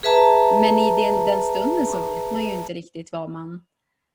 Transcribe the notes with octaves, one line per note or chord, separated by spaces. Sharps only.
G#4 B4 E5 A5 A#5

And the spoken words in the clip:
Men i den, den stunden så vet man ju inte riktigt vad man,